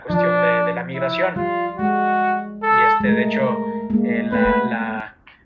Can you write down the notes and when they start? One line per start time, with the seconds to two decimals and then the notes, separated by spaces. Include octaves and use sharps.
0.10 F3 D4
0.94 E4
1.36 G3 F4
1.79 G#3 F#4
2.63 A4
3.00 G#3
3.05 A3 A#4
3.90 G#3 A#3
4.32 A3 B3 B4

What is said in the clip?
cuestión de, de la migración. Y este, de hecho, la, la